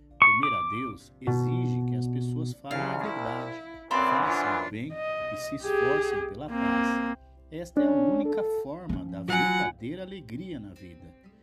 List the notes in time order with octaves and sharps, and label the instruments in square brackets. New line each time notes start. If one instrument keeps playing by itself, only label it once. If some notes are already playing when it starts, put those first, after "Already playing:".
[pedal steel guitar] C#6
D6
[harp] B2
[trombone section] C2 [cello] C#3 [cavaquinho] F5
[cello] E4
[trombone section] F#2 E3 [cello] C4 D5 [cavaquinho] C5 F5 B5
[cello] D4 F4
[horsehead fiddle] D#5
G4 G#4
A#3 C4
[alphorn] C#4 [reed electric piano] D4
[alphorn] A4
[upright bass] F3 C#4
[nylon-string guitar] F#3 [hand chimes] F4 G#5 [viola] F#5